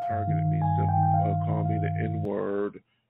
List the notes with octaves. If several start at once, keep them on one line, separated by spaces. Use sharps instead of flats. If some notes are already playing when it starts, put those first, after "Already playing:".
Already playing: F5
G2
D#3
D#3
G2 G#5
G2
G5
D#3
G5
G2 F5
D#3
D#3
G2 F5